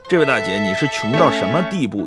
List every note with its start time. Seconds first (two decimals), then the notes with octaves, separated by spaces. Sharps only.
0.11 A4 E5
1.14 A3 C#4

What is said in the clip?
这位大姐，你是穷到什么地步？